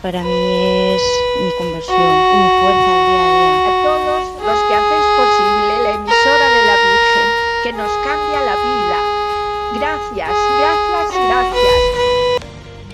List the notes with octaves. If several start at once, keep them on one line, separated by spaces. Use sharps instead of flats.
B4
F#4
G#4
A#4
G#4
G#4
F#4
B4
B4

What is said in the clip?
Para mí es mi conversión y mi fuerza al día a día. A todos los que hacéis posible la emisora de la Virgen, que nos cambia la vida. Gracias, gracias, gracias.